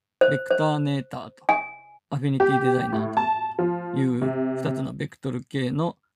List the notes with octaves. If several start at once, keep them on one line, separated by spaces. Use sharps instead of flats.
C5
C5
G#5
G4
A2
A5
F3
C3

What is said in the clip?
ベクターネーターとアフィニティデザイナーと いう2つのベクトル系の